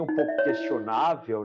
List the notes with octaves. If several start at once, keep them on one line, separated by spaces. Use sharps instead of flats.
D#4
D5
E5
C#5
E4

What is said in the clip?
um pouco questionável,